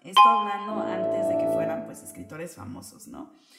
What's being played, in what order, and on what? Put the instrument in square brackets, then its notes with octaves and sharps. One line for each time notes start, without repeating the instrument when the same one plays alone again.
[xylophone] G#5 C6
[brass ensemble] A1 D4 E5